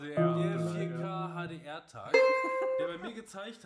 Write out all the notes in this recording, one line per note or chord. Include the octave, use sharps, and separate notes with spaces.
E3 F4 D#5
C5